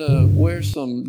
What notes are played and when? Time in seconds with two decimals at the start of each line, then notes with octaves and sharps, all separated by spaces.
0.08 C3
0.13 D3
0.18 G2